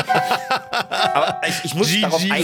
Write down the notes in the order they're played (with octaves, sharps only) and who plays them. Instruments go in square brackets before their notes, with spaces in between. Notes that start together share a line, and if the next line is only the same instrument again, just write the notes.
[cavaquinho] C5 F#5 G5 B5
F#4 E5 G5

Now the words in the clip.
Aber ich, ich muss GG, darauf eingehen.